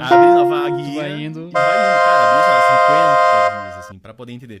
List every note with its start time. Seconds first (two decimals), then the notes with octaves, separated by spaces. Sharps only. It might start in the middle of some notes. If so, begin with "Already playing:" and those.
0.11 F4 F5 A#5
1.55 C5 D#5 F5 C6